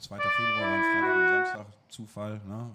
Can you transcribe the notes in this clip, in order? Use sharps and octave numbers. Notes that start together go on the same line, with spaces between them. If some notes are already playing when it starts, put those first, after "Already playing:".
D5
E4
F#4